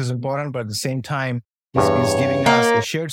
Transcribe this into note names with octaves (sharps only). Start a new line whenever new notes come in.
E2 G2 C#5
A#3 D#5 F#5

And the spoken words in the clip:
is important, but at the same time, is is giving us the shared